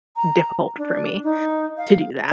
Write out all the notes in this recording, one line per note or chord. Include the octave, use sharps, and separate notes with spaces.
A#5
D4
D#4
F5